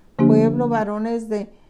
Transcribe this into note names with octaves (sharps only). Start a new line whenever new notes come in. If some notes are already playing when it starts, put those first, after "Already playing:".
D3 F3 A#3 D4 G4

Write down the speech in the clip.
pueblo varones de